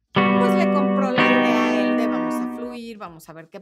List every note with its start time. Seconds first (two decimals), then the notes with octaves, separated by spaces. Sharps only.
0.16 G3 B3 F#4
1.18 B3 D#4 F#4 G4